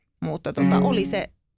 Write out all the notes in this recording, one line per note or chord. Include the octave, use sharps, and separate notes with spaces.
C#3 F#3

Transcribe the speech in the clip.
Mutta tota, oli se,